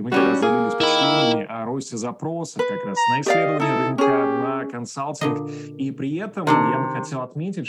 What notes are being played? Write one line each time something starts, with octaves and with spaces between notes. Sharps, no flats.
G3 C#4 F#4 G4
A#3 G#4
D#3 E4 B5
B4
A#5
G4 D5 D#5 F5
D#4 E4 A4
C#4 G4 G#4
A#2 D3 D#5
C3 D#3 D4 A4